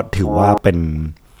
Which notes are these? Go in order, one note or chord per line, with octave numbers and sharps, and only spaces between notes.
G#2